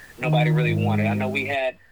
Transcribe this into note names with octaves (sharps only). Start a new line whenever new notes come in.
D#3
G#2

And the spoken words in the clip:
nobody really wanted. I know we had